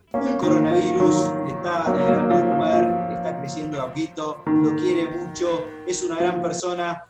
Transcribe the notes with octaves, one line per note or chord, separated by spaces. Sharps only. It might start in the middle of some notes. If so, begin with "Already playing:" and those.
A#3 C#4
D#3
F3
D#3 F#3
F#3 A#3
F#3 A#3
F3
F3
F3
D#3
F3